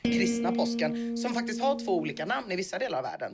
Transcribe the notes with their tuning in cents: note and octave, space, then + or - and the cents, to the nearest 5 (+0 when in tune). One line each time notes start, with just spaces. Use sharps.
A#3 +5